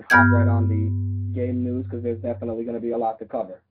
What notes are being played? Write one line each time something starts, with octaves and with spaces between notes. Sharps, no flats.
G2 B3 F6 G6 G#6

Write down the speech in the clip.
hop right on the game news because there's definitely going to be a lot to cover.